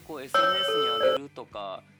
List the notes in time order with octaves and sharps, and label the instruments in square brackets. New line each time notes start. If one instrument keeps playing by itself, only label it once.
[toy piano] C#5 [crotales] E6
[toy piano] A4
C5 D5